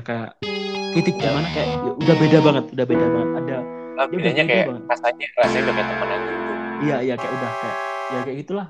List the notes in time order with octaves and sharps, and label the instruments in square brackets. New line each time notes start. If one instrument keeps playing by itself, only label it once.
[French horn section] G3 [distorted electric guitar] G#4
[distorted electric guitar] G#5
D#2 F5
[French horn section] B3
[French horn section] D#3 A#3 D#4 [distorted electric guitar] F#3 F#4
[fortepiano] E3 B3
[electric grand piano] C2 A3 F4
[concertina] G4 C#5 E5 G#5 C6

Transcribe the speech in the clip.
kayak titik Udah. gimana kayak ya udah beda banget udah beda banget ada Ya udah bedanya kayak banget. rasanya rasanya udah kayak teman aja gitu. iya iya kayak udah kayak ya kayak gitulah